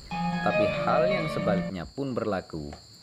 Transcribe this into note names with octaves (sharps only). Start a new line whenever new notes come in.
F3 G#5
F3 G#5
D2 D#5
D5
F3
D#5
D2
C#5
D2 D5
F3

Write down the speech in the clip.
Tapi hal yang sebaliknya pun berlaku